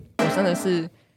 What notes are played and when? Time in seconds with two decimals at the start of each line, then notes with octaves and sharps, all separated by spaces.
0.19 G#3 A#3 C4 D4 E5 G5